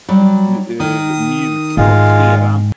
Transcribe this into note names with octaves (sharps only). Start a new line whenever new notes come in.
F#3 G3
D#3 D#6
G#2 G#3 F4